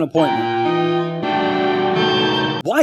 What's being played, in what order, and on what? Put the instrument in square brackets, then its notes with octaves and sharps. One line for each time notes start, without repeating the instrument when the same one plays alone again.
[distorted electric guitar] F4 A#5 [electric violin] G5
[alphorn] E3 [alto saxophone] D#4
[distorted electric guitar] G3 A3 [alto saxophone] D4 [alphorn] F#4 [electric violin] G5
[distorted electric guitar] C#2 D#3 [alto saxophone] A3 [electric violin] A5 G6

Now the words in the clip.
appointment. Why